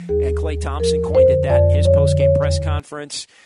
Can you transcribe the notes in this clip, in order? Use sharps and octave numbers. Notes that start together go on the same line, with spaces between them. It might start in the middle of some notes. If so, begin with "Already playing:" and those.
Already playing: F3
D#2 G#4
D#2
D#2
F3 A#4
F2
C5
D3
F2 D5
F3
C#5
D3
E2 C#5
E2